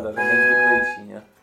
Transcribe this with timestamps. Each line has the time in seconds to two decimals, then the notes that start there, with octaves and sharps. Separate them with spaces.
0.17 B2 G#5